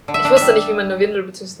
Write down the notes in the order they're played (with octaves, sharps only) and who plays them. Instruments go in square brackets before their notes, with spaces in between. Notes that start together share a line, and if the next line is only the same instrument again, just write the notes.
[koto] D3
E5
D4
G3 E5